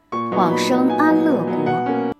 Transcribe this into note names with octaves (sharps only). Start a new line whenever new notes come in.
A#2 C#6
F#3 B3 D#4 C#6
A#2 B5
F#3 B3 D#4
A#2 G#5
F#3 B3 D#4
A#2
F#3 B3 D#4
B2 F#5
A#3 C#4